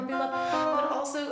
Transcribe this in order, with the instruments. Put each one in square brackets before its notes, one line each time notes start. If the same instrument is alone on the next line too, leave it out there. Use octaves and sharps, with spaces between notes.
[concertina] F4 F5
C4
F4 F5
C4 D#4 D#5
D#5
D4 D5
D#4